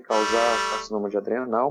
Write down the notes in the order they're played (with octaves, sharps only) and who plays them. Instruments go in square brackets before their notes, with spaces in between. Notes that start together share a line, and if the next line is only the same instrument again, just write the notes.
[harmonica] G3 A3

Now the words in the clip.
causar carcinoma de adrenal,